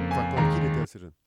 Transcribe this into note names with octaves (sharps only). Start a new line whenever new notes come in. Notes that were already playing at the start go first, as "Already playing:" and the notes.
Already playing: F2 C#3 F3 A#3
G#5
D#2 D#3 G#3 A#5